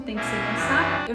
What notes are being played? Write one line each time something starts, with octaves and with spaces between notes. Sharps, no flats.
B2 A#3 C#4 E4
F#2 C#3 E3 D4 F#4